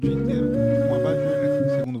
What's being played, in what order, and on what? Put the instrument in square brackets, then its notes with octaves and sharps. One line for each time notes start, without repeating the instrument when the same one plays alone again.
[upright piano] C#2 [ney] A#4
[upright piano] A#3
[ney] C#5
[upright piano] D4 [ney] B4
[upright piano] A#2 [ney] C#5
[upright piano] C#4
F#4
D3
D4
D3
C#3